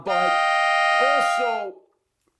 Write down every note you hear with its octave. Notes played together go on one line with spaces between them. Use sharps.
D#5 F5 G5